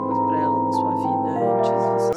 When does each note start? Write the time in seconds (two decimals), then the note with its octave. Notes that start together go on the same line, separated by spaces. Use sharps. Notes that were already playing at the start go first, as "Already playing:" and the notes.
Already playing: G#2 E3 A3 C4 B5 C6
0.11 A#5
0.42 A#5
0.73 A5
1.04 G5
1.36 A#2 G3 A#3 F5
1.59 E5
1.83 E5